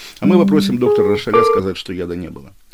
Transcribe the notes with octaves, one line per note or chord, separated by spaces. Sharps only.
G3
G#4
A4 A#4 D6